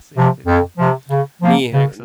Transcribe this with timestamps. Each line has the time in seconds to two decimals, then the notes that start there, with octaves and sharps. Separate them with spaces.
0.16 C3 F3
0.47 F2
0.78 C3 F3
1.09 C#3
1.41 F3 A#3
1.72 C#3